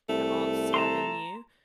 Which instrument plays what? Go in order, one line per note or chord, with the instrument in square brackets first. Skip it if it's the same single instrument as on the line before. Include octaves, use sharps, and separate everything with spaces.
[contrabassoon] C2 [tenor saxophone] A3
[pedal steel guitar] A5 A#5 C6